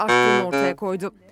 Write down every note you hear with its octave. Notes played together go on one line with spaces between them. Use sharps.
B2
C#3